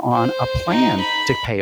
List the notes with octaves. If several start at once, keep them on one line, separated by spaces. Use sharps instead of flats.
C5
D#4
B5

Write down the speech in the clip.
on a plan to pay